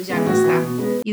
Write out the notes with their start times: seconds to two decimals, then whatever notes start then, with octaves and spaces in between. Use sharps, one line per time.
0.09 E3 G#3 B3
0.26 A2 F#4
0.44 E3 B3
0.61 B2
0.78 G#3 B3